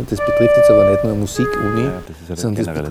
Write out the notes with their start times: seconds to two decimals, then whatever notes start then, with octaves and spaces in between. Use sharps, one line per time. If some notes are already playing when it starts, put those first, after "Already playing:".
0.18 D5
1.35 G#4